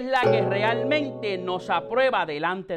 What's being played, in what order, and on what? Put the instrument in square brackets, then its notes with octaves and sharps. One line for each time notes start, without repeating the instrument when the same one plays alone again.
[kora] B2 G#3 C4 [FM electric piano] A4 C#5